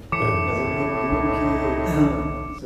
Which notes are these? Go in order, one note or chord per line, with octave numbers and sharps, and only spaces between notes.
A2 E3 D6 C#7
C2 A#2 D#4